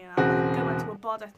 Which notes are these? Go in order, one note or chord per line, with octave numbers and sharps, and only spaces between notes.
E1 C#3 C4 F#4